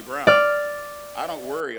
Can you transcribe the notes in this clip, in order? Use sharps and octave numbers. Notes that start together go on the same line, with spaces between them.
D5 F6